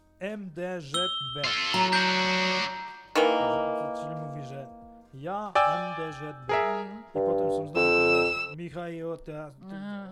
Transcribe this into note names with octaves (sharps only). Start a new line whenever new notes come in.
E6 G7
F4 A4
F#3 A#5
D4 F#4 G6
D#3 E3 A#3
D5 G5 G#5 E6
G#4 A#4 E5
G2
F2 E6